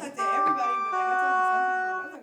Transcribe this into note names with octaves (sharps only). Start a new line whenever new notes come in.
G4
D6
F#4